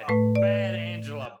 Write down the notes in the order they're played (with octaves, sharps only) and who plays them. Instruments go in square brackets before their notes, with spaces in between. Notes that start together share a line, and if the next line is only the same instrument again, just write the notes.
[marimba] A2 A3 B4
D5